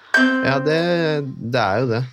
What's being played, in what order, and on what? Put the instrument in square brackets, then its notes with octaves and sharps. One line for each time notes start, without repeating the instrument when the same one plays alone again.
[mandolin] C4 G6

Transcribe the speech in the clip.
Ja, det, det er jo det.